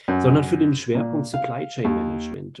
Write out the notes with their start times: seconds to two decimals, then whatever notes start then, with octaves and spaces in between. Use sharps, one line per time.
0.08 F#2
0.95 A#2
1.34 F5
1.85 D#2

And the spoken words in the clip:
sondern für den Schwerpunkt Supply Chain Management.